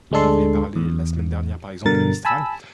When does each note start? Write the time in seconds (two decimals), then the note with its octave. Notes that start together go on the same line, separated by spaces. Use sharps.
0.12 D2 G#3 D4 A4 C6
0.76 E2
1.85 G2 B2 D3 A#4 A6
2.25 G#5 A5 B5 E6